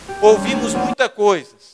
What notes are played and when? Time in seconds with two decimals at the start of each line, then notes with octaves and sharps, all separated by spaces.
0.08 G4
0.25 G2 C#4
0.44 D#2 A3 D4 G#5 F6
0.74 E2 A#2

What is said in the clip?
ouvimos muita coisa,